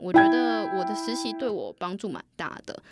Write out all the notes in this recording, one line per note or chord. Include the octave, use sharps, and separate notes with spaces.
E4 G5 G#6